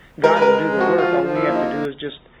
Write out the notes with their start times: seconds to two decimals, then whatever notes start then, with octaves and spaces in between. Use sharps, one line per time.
0.23 G#3 A#4
0.36 B4
0.42 A#4
0.49 G#3
0.74 F3
0.80 F#4
0.98 F3 F4
1.23 F3
1.35 E4
1.49 A#3
1.55 D#4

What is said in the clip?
God will do the work. All we have to do is just